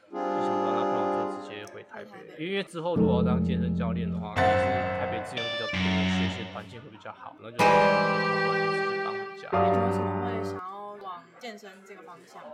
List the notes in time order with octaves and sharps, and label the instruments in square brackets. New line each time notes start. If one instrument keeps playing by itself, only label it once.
[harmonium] G3 C4 D4 F4 G#4
[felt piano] F1 G#3 A4
[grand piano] G#1 F#2 C5 E5 F#5 A6
[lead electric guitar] D5
F#2
[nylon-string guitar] E3 G#5 [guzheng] G3 G#3 C5 [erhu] G4
[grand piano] G2 F#3 D5 F5 D#6